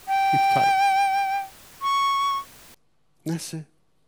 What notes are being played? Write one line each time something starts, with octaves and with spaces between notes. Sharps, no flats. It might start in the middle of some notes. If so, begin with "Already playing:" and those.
G5
C#6